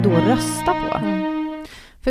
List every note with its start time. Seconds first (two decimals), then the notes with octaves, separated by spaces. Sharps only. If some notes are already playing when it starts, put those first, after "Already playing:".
Already playing: A#2 F3
0.10 D#4
0.57 D#4
1.04 D#4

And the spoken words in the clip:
då att rösta på? Mm. För